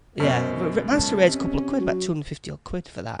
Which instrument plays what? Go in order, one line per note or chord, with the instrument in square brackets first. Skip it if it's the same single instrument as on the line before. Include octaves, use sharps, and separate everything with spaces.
[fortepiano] F#2 B2 [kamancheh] C5
[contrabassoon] C#2 [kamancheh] C#5 A5
[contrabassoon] C3 [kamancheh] C#4
[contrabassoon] F#3